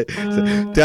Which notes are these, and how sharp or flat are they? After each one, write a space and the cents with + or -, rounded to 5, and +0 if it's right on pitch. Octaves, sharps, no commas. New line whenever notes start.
G#3 -15